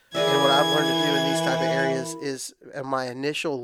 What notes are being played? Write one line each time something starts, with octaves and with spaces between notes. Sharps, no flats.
E3 E4 G#4 A#4 D5 E5 B5 G#6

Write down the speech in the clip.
and what I've learned to do in these type of areas is, uh, my initial